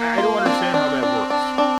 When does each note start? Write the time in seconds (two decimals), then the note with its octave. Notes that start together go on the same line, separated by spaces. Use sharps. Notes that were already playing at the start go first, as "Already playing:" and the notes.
Already playing: A#3 A#4
0.18 F4
0.46 C4 D4
0.74 D4
1.03 D4
1.30 D4
1.58 D4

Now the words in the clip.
I don't understand how that works.